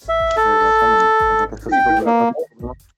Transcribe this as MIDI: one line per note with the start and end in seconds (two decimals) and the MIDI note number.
0.09 0.36 76
0.37 1.44 69
1.72 1.98 79
2.06 2.29 58